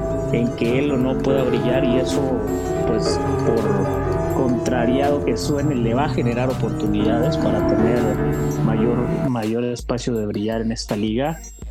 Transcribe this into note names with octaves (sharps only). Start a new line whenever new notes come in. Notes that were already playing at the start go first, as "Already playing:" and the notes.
Already playing: F2 C#3 E3 G4
C#3
C#3
E3
D2
D2
D2
D2 G#4
C#3 G#4
E4
E3 F4
F2 E4
F2
F2
F2 F#4
E3 F#4
G4
E3
F#2 G#4
C#3 G4
F#2 G#4
C#3 G#4
F#2 G4
E3 F#4
E3 F4
E3
E4
E3
F2 F4
F2
F2
C2
C2
B2
B2
C2
C2
D#3
D#3
D#2
D#3 E4
D#2
F4
D#2 E4
F4
D2 F#4
D2
D2
D2
D3
D2
E3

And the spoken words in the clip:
en que él o no pueda brillar y eso pues por contrariado que suene le va a generar oportunidades para tener mayor, mayor espacio de brillar en esta liga.